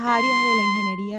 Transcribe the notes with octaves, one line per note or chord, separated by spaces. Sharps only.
C6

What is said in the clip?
áreas de la ingeniería